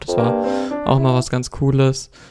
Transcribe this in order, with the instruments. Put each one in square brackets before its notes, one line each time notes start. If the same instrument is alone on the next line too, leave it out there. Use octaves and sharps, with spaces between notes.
[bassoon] F2
[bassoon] G2 [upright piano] A#3
[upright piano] C4
D4
E4